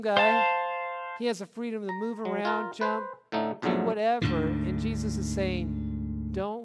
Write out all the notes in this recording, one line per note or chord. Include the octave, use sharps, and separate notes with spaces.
C5 F5 A5
A#5
F#3
F4 A#4
B4 C5
A2 D3 A3 D#4
B1 F2 G#2 D3 F#3 A3
D2 G#2 D3